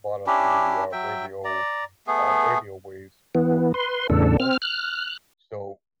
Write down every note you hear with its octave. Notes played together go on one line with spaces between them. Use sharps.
C#4 D4 E4 G4
F#3 E5 G5
D5 A#5
A3 B3 G#4
E3 B3
B4 C6
E2 A2 C#3 D4 A4
C4 F6
F6 F#6